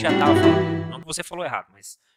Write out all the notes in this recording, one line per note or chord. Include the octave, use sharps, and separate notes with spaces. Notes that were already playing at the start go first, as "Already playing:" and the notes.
Already playing: A2
G3 D4 F#4
G2 E4 G4
F#4
E3 E4 G4